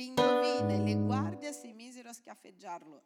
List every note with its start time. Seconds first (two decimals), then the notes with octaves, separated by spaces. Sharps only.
0.17 B3 D4 B4
0.60 G#2